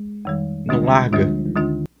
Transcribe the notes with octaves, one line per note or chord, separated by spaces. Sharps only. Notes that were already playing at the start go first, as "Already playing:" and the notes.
Already playing: G#3
F2 D#3 G3
D2 D3 G3 G#3 D4 F4
G#3
D2 D3 G3 G#3 D4 F4
F3
F3
D#3
D2 D3 D#3 G#3 D4 F4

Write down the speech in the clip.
Não larga.